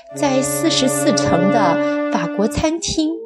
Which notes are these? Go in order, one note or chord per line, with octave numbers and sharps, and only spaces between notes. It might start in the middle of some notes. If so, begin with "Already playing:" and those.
C#3 D4